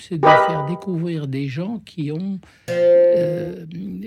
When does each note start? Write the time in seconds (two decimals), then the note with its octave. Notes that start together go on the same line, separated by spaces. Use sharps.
0.23 G4 A#4 B4 D#5 B5
2.68 F3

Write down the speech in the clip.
c'est de faire découvrir des gens qui ont euh,